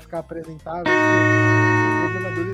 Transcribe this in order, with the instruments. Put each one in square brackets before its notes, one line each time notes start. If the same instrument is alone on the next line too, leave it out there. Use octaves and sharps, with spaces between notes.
[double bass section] A2 [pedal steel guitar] D#4 [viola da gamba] F#4